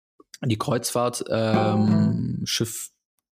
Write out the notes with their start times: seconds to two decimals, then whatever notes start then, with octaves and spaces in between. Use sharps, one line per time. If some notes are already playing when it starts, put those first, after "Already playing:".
1.54 F3 G3 F#4 C5 G5
1.88 D#2 A#2 D3 E3 F#3